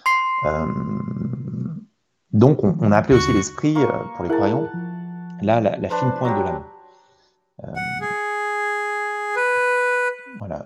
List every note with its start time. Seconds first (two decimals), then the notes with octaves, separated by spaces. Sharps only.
0.06 C6 C7
2.68 D#3 F3
3.11 D#2 D3 D4 F#4 C#6
3.75 A#3 C#6
4.29 E4 G#4 A#4 F#5 A5
4.74 F3
5.90 D4 B4 C5
6.25 F#3 G4
7.76 F#5
8.01 G#4
9.36 B4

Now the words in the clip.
Euh, donc on, a appelé aussi l'esprit, euh, pour les croyants, là, la, fine pointe de l'âme. voilà.